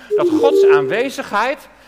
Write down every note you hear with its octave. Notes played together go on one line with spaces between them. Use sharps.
G#4
F4
D#4
A#4
G4